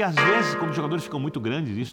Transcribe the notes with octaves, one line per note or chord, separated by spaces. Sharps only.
F3 G#3 A#3 D5